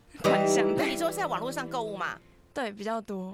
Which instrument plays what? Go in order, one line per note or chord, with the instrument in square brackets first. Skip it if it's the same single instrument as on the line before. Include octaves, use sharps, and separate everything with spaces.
[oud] E3 G3 D#4